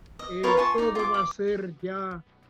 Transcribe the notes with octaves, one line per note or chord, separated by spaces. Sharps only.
D#5
F4 A#4 B4 C#5
F4 G#5 A5 C#6
D#4 D5
F4 D6
D6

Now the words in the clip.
eh, todo va a ser ya